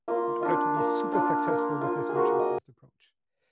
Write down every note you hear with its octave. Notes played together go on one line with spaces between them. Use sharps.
A#3 F4
D4 F4
A#3
D4 F4
A#3
F4
G#4
A#3 F#4
D#5